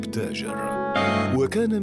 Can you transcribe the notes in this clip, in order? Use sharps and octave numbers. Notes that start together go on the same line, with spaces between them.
C#4
G2 F#3 A3 C4 D#5 F5